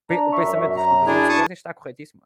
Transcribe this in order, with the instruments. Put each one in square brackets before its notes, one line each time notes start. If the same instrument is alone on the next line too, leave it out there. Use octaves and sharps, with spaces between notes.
[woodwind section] D4 [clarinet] A#5
[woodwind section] D5 A#5 C#6 [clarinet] E5
[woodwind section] F#2
[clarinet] A#5
[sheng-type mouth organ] D4 G#4 [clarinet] E4
[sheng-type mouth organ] A5 C#6 D#6